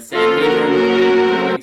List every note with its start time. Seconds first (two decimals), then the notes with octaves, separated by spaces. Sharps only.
0.13 F3 A#3 C#4 F4 A4
0.41 F#4 A#4
0.68 F#3 A#3 C#4 F#4 A#4
1.25 F#3 A3 C4